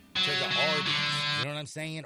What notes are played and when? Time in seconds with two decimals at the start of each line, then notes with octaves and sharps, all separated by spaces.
0.16 F#3
0.52 F#3
0.87 D3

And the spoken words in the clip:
to the Arby's. You know what I'm saying?